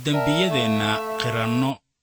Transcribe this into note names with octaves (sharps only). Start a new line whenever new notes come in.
A#4 D5 E5 G5 A5
A3 A4 F5